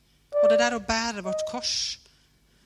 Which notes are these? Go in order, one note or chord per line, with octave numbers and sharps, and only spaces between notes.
D5
D#5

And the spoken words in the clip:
Og det der å bære vårt kors